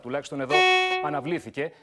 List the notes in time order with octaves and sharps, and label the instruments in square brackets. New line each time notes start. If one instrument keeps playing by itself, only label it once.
[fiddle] F#4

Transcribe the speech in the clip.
Τουλάχιστον εδώ αναβλήθηκε.